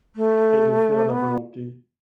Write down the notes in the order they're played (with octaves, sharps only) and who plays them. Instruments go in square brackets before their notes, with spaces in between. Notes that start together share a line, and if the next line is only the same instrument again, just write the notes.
[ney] A3
B3